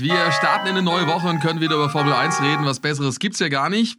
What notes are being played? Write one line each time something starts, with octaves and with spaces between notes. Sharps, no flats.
C#5 D#5 E5 G#5
C4 D#4 B5
G3 F4 A#4
G#5 A5
F5 D6 D#6
F#4 G4 A#4 G#5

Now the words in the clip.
Wir starten in eine neue Woche und können wieder über Formel 1 reden. Was Besseres gibt's ja gar nicht.